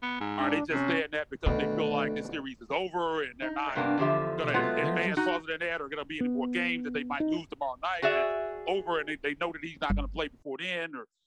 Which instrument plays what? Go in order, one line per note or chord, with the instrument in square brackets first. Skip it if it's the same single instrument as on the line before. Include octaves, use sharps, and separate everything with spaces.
[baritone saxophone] B3
G#2
[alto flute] D4
[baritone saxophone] C3 [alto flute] C#4
[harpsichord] D2 B2 [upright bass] D#3 [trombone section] A3 D4
[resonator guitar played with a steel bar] D#4
G2 C3 A#3 B3 D4
E2 D3 F3 G4 E5
F#3 G#3 A3 B3 F4
D#4 F#4
[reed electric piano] B3
D#4
[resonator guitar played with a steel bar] F#4 G#4 D5 E5
[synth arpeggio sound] G1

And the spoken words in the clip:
are they just saying that because they feel like this series is over and they're not right. going to yeah, advance just... further than that or going to be any more games that they might lose tomorrow night and it's over and they, they know that he's not going to play before then or